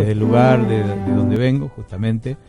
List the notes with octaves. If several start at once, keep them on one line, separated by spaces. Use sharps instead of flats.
G3 A3 B3
G3
G2 B2